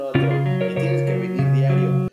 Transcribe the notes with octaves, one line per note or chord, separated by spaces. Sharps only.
C#3 C#4 F4
A#4
F4 G#4
F#3
A#4 C#5
C#3 A#4 C#5
F#3
C#3
F#3